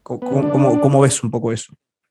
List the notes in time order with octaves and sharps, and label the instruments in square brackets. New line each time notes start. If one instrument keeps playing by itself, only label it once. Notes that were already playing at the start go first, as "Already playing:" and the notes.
[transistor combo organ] B3
D3
D4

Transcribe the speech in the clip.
¿Cómo, ¿Cómo, cómo, ves un poco eso?